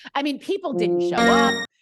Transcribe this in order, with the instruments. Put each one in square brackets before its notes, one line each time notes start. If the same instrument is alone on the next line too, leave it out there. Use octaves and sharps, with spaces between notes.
[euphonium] F3
[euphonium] F#2 [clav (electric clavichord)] A#3 [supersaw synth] A#6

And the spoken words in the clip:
I mean, people didn't show up.